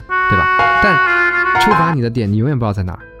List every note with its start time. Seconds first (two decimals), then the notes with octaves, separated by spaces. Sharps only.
0.11 F#4
0.59 F5 G#5
1.07 F4
1.31 F4
1.44 F#4
1.55 F4 F#5 A#5
1.71 C4 G#5 C6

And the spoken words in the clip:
对吧？但触发你的点，你永远不知道在哪。